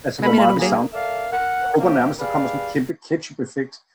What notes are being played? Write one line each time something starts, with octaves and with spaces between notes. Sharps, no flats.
A#4 B5
A#3 D4 G#4
A4 A#4 D5 E5 F5
A#4 F#5
C3 F3 A#3 C4 G4
G4 G#4 B4 D5 F5